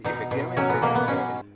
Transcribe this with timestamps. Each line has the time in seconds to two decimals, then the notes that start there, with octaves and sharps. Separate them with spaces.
0.04 B2 D#4
0.31 B2
0.57 F#3 C#4
0.69 B3
0.82 B2 A#3
0.95 B3
1.08 B2 C#4